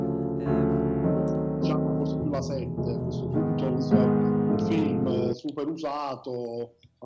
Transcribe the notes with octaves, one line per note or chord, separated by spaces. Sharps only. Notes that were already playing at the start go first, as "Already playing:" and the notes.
Already playing: D2 C#3 F3 A3
D2 C#3 F3 A3
D#3 F#3 A3 C4 D#4
D#3 F#3 A3 C4 D#4
F1 E2 B2 G#3
F1 E2 B2 G#3
G#2 D#3 G#3 B3
G#2 D#3 G#3 B3
A#1 G#2 F3 A3
A#1 F3 A3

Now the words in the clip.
Ehm, Diciamo forse più la 7 a questo punto, visto un film eh, super usato, ha